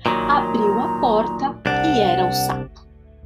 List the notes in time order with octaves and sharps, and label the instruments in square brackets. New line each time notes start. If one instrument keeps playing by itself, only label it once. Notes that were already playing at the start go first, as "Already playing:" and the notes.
[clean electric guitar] A#2 D#3 F#3 [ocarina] A#5
[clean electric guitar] C2 D4 [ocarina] F#5